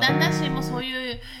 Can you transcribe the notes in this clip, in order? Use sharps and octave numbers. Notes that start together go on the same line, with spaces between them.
D#3 F#3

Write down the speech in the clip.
旦那氏もそういう